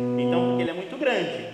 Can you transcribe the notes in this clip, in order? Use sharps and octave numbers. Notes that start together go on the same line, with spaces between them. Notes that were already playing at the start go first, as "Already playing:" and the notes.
Already playing: B2 B3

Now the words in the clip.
Então, porque ele é muito grande.